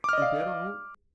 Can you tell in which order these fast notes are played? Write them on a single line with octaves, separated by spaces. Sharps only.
D6 F6 D#5 D5 F5